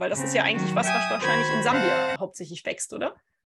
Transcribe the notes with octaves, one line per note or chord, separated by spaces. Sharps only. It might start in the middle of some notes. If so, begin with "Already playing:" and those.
C#3 C4
D#3 F#3 F#4
E5 G5 G#5 D#6
D#3 F#4 C5 B5 G#6
C4 C5 F5 F#5 A5 A#6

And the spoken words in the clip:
Weil das ist ja eigentlich was, was wahrscheinlich in Sambia hauptsächlich wächst, oder?